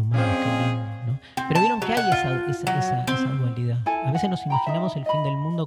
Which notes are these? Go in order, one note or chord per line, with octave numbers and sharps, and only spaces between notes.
F2 A#2 C4 C#4 F4 G#4 C5
C4
A5
F#3
F#5
F4
F#3
C4
E4 A4 G#5
F#5
G5 A#5 B5
D#4 E5
D#5 B5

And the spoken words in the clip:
humanos, qué lindo, ¿no? Pero vieron que hay esa, esa, dualidad. A veces nos imaginamos el fin del mundo